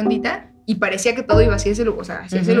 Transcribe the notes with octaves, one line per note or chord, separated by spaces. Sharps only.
B3 G4
G1 G2 E4 G#4 D#5 A#5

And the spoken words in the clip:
ondita, y parecía que todo iba hacia ese, lu- o sea, hacia ese Ujú.